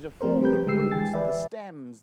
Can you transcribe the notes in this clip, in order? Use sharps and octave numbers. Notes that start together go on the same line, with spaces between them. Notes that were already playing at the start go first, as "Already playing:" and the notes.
F3 A3 C4 A#4 C5
G3 G4 B4 G6
D3 G#3 G4 E6 C7
E3 G5 G#5 A6
B4 D5 E5